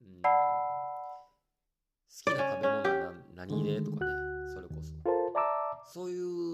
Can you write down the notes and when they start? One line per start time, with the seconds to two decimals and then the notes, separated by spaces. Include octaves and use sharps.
0.24 D5 F#5 A5 B5 E6 C7
2.27 D5
2.39 C#4
2.63 C#4
2.85 G4
3.50 D3 D#3 G#3 A3
4.00 D2 F#4 F#6
4.70 D#2
5.06 F4 A4 A#4 C5 A5
5.35 D5 E5 A5 A#5 D6 E6